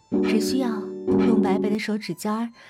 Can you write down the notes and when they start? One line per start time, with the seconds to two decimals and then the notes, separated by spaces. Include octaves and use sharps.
0.12 G3 A#3 D4 F#4
1.07 G3 A#3 C#4 F#4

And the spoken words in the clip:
只需要用白白的手指尖儿